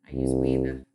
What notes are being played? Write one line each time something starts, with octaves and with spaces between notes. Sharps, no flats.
C2